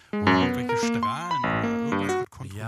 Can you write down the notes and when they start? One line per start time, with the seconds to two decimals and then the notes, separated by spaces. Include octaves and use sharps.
0.13 G#3
0.27 F#2
0.41 B3
0.69 A#4
0.83 A#3
1.03 C6
1.31 B5
1.43 A1
1.63 A#3
1.92 G2
2.09 F#4